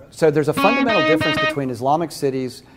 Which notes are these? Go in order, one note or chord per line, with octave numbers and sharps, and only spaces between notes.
C#4
D#4
D#4
D#4